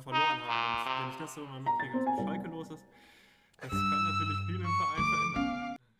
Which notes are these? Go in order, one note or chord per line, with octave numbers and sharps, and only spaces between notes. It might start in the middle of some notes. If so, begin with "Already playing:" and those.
D#4
A#2
C3
A#5
A6
C4
G#5
C2
G2 E6
C#6
D3 A3 D6
B3 C#4 F5